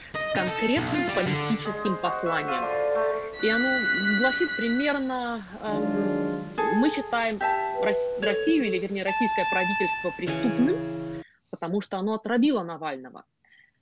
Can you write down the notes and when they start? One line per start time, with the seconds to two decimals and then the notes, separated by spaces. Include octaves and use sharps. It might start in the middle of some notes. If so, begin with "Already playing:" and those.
0.15 D#5
0.36 D#4
0.48 A4
0.77 B1
0.94 F4
1.09 G3
1.26 D3
1.65 G#3
1.85 C5
2.05 F#4
2.26 E5
2.48 F4
2.62 D3
2.95 A3
3.38 F#6 B6
5.69 D#3 F3 F#3 G#3 D4 F4
6.58 G#4 A4
7.41 G4 E5 A5
7.75 B4
8.22 A4 C#5
9.08 A5
10.27 C#3 E3 C#5 G#5